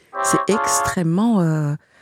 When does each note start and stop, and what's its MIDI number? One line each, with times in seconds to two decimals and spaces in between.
0.15 0.40 60
0.15 0.40 64
0.15 0.40 67
0.15 0.40 73
0.51 0.89 62
0.51 0.89 65
0.51 0.89 68
0.51 0.89 73
0.51 0.89 77